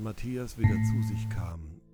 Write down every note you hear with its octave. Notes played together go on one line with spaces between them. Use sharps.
A2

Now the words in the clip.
Matthias wieder zu sich kam,